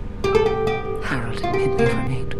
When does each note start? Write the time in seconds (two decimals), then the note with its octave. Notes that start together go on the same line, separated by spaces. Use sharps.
0.24 G4
0.35 A4
0.46 G4
0.67 G4
1.44 F4
1.53 G4
1.79 A#3
1.86 C4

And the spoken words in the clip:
Harold and Pimpy remained